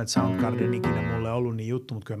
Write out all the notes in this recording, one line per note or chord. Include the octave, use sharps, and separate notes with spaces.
F#2
B2
F#3
E2